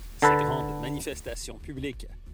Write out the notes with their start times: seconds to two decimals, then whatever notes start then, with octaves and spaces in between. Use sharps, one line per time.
0.22 D3 A4 B4 A5